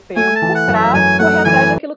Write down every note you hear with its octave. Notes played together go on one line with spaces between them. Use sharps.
A3 G#5
A5
E3
F#5
F#2
E5
F#2 G#5
A3 F#5
E3 G#5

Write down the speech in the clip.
tempo para correr atrás daquilo